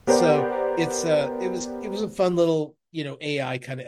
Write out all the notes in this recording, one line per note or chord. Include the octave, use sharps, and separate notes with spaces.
B3 G4 A#4 C5 D5 F#5